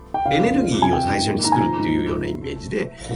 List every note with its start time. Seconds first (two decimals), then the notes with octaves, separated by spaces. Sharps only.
0.14 G5
0.26 C#3 F5
0.43 F2
0.60 F3
0.76 C3
0.82 G#5
0.93 F3 G5
1.10 G#2
1.27 A#3
1.44 D#3 A#5
1.52 G#5
1.61 F3 A#5
1.78 G#2
1.95 F3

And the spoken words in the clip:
エネルギーを最初に作るっていうようなイメージで、